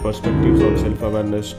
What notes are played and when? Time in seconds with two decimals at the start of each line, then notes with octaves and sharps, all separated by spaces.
0.23 C2 F#2 D3 G#3 C#4 E4
0.59 F#4 G#4 A#4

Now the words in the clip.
perspectives on self-awareness